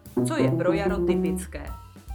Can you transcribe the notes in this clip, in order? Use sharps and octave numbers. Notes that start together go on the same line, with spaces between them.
B2
C3
E3
E3
F#3
F3
F#3